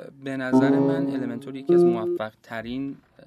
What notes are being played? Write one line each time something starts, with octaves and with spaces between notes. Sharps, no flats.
C3
C#3
F3